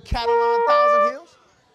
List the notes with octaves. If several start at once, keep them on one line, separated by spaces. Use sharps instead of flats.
A#4
D5